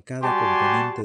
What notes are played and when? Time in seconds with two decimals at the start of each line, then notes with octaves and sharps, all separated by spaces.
0.23 G3 F#4 G4 G#5 A5 C6